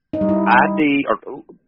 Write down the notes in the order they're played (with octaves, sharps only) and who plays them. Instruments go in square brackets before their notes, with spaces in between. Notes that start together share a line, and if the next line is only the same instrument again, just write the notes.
[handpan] D#4
G3
E4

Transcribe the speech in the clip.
ID or